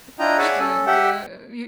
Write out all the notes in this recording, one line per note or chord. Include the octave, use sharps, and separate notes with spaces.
D4 E4 F4 D#5 G5 A#5
G#4 C#5 D5 E5 F#5 G#5
C#4 A4
G4 E5 F#5 G5